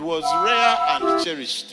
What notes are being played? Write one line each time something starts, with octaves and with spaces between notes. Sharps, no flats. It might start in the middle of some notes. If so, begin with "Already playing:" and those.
F5 F#5 B5 E6
E4 F4 G4 E6